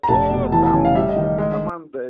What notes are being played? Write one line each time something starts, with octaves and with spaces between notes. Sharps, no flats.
A#5
F1 A5
B2
E3 A5
A5
C#3 G#5
F5
G3 E5
D#5
D#3
D#5
G#3